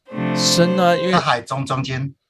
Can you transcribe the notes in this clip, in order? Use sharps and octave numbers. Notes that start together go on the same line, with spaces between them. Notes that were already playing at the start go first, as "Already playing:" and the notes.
C3 F3 A3 D4 C5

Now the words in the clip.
深啊，因为在海中中间。